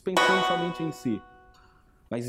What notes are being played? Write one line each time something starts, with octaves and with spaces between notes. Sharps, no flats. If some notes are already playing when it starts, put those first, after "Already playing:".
B3 F#4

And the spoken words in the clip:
pensando somente em si, mas